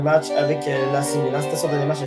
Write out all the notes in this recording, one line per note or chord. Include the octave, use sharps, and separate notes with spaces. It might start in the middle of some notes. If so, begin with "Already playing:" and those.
Already playing: B3 D4 G4
D5
C#5
A#4
C5
D#5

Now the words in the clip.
match avec l'AC Milan. C'était son dernier match de